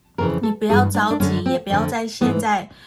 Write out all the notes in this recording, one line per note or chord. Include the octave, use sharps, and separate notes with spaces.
F2 C#3 E3 A#4
A4
G2 E3 G#4
D4
D#4
D4
F#2 D3 C#4
C4
F2 D3
G#2 E3 B3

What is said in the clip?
你不要着急，也不要在现在